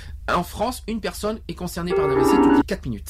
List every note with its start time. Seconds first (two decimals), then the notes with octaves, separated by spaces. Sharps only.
1.90 G4 A#4
2.14 C#4 D4 E4 G4 G#4
2.29 B3 D4 E4 A#5
2.46 A#5 F#6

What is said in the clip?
En France, une personne est concernée par un AVC toutes les 4 minutes.